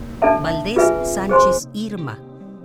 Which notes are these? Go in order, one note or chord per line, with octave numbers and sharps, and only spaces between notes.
D4 A4 E5 A5
F4 G#4 B4 E5 G#5
G#4 C5 G#5 C6